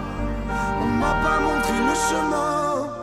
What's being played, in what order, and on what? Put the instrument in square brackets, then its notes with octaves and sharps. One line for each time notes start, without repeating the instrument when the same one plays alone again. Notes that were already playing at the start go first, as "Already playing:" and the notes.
[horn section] G3 A#4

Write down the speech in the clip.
on m'a pas montré le chemin.